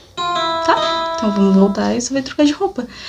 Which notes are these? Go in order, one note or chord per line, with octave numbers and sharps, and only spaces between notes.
F4
E4
D#4
E4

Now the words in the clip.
tá, então vamos voltar e você vai trocar de roupa.